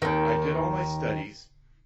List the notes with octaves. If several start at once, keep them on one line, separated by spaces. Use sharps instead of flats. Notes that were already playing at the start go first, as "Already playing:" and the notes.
D#2 D#3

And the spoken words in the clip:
I did all my studies